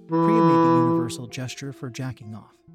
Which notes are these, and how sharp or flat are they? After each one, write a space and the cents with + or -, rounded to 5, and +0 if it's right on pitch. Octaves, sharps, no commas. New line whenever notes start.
E3 +10